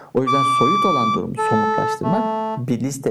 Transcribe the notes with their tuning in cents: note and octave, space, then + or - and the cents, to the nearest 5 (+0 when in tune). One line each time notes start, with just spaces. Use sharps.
D6 -15
A4 -15
A3 -5